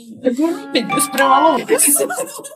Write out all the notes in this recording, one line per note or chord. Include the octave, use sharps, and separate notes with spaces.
C#4
G5 D6
F#4 F5 B5 C6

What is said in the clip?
Grupinis privalumas.